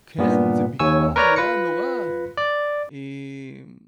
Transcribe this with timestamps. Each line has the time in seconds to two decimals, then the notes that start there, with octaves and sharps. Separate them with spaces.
0.18 G2 A#2 B3
0.79 D#2 C#5 G#5 C#6 E6
1.16 A#4 B4 C#5 D5 A#5
1.36 F4 B4 A#6 C#7
2.38 D5